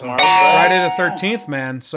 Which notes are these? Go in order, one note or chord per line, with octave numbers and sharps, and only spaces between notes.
F#5 A#5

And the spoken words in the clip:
Tomorrow's Friday. Friday the Yeah. 13th, man, so